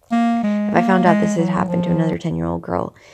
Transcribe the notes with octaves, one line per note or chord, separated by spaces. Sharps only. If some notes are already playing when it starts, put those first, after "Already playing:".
A#3
G#3
A#3
G#3
F#3
F3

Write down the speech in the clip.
if I found out this had happened to another 10 year old girl,